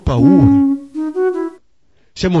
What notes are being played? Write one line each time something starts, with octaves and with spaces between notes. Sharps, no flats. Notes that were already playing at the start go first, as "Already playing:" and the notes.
C#4
D#4
F#4
E4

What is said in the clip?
paura. Siamo